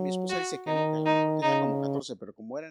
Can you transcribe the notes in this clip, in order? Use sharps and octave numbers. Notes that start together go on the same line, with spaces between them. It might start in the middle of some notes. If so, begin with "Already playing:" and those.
Already playing: F#3
F#4
D#3 D#4
D#4
C#3 D#4